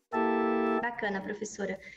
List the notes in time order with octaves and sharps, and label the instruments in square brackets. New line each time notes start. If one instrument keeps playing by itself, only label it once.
[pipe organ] A#3 E4 G4 A4 E5 A5